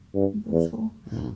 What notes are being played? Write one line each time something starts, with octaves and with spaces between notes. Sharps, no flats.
G2
E2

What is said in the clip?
不错。嗯。